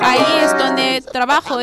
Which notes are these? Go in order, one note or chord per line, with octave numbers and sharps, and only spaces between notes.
B3 F4 G#4
F#3 C#4 D#4 G4 D#5 E5